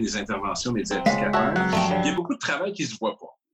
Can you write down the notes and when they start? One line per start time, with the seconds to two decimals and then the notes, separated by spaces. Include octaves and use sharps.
0.91 F#3 C4
1.06 C#2 G#3 F5 F#5 B6
1.33 F#4 G4 C#5 E5 A5 E6
1.56 F#3 B3 C4 F#5
1.73 G2 F3 A3 G5
1.91 D3 G3 C#5